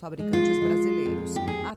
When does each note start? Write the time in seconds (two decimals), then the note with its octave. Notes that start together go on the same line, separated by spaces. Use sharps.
0.19 G#3
0.33 F4
0.62 G#3
1.05 F2
1.36 G4
1.48 G#4